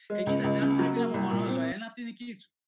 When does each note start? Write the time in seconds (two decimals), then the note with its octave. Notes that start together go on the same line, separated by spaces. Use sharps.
0.10 G#3
0.27 C#2
0.44 C#2
0.62 C#3
0.79 F#3
0.96 A#3
1.14 C2
1.31 A#2
1.48 C4